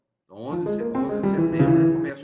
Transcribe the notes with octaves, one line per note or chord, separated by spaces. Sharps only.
F3
G#3
A#3
C4
G#3
G3
E3
E3
C#3
E3